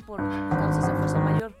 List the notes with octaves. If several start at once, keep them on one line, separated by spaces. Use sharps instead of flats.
G2
G#1
G#1
D#3